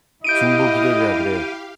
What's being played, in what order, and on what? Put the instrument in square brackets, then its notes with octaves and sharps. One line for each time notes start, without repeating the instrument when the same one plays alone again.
[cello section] E4 [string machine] G4 F5 [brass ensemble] D#5 [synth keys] G6 D7 D#7